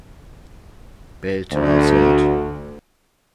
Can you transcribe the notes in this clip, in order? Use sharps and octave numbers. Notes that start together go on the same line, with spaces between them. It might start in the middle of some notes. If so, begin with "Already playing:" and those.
D2